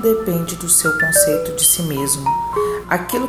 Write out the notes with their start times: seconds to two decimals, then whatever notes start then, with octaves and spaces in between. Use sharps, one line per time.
0.85 F6
1.00 A6
1.16 D5
1.33 B4
1.62 G7
2.26 A#5
2.56 G#4